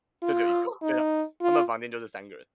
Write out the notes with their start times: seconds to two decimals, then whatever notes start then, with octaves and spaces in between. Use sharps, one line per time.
0.23 F4
0.82 D#4
1.42 F4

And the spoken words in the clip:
这只有一个， 所以他他们房间就是三个人。